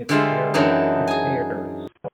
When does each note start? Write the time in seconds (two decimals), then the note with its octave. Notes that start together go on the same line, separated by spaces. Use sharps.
0.09 D3 G3 G#3 F4 C5 E5
0.54 F#2 E3 F#3 D4 D#4
1.07 G#4 G#5